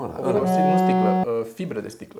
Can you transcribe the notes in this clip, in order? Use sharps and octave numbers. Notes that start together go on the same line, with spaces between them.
F#3
G#3
F#3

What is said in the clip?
Ăla, Au ăla. folosit, nu sticlă, uh, fibră de sticlă.